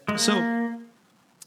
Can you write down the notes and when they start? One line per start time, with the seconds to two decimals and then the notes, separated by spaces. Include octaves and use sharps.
0.08 G#3
0.15 A#3